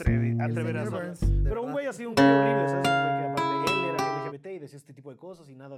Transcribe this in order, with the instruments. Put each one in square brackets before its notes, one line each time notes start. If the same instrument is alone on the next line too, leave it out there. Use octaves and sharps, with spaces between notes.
[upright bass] A#2
G1
[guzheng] C#3
F5
E4
E5
G4